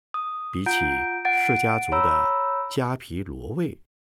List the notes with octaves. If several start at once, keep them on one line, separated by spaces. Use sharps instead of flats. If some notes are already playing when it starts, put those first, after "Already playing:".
D#6
F4 F#5 A#5 G6 D7
F#5 A6 D7
C#5 A#5 B5 E6